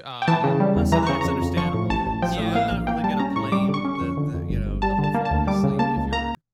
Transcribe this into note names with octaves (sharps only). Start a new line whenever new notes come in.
G5
E3 A5
C#3
G3
E2
E3 A#5
C#3 C#6
F2 A#5
F2
F3 C#6
A2
A1 A5
A1
F3 G5
A2
A#3 F5
A#1
A#3 G5
G3 A5
C#4 A#5
A2 C#6
G3 D6
D3
C#6
C#4
C#6
F2
D3
F2
G1
G1
G3 A5
D3
A5
A#3
A5
D2
G3 D6
C#3
A#3 A5
C#2
A#3 A#5